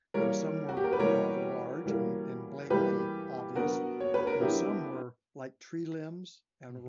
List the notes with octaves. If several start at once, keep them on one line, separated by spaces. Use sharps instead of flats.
E3 G3 A#3 A#4 C#5
F#4
G4
A#4
B4
E3 G3 A#3 A#4 C#5
E3 G3 A#3
E3 G3 A#3 G4 B4
D3 F#3 B3 F#4 A#4
C#5
B4
A#4
D3 F#3 B3 E4 G4